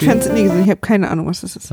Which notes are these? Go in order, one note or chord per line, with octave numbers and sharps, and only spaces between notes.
D2 C3 F3 C4 C5
D4 D5
E4 E5